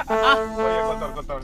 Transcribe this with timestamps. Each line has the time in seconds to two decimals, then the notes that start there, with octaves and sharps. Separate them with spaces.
0.10 A3
0.57 A3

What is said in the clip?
Ah, Oh iya kotor kotor.